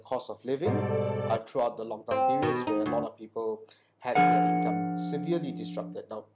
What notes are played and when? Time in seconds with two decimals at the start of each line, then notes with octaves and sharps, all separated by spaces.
0.65 G#2 B2 G3 A4 D5
2.11 C4
2.42 B2
2.67 D#4
2.86 D2
4.15 F3 D4 G#4 A#4 F#5